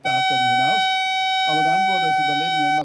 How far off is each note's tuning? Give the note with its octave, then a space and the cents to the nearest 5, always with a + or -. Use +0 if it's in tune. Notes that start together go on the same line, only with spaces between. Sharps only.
F#5 +45